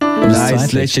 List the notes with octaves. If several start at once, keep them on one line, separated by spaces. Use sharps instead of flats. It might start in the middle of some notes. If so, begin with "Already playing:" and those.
D4 E4
A3
E4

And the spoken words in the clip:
Oder Nein, das zweitletzte?